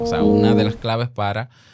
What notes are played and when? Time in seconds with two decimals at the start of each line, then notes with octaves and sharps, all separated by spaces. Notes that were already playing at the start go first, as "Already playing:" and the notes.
Already playing: A#3
0.20 G#2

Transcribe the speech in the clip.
O sea, una de las claves para